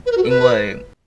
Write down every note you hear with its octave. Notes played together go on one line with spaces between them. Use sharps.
B4
A#4
F#4
A4
B4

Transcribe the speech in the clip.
因为。